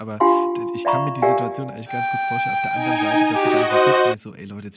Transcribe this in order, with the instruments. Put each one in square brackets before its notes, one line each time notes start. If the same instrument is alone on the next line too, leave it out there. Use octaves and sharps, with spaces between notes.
[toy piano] D4 F4 G4 F5 G#5 C6
D5 E5 F5 A#5 B5 C#6
G4 A#4 D5 E5 F5 G#5
[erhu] G5
[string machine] D#4 G#5
[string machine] F#4 D#5 [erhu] G4
[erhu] C5